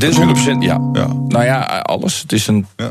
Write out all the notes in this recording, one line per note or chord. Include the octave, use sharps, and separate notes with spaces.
C#3 B3 A#5